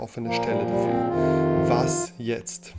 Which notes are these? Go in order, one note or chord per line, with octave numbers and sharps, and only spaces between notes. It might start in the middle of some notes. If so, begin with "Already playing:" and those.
A#2 F3 A#3
G3
G3
C4
F2 C3 D#3 F4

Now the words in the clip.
offene Stelle dafür. Was jetzt?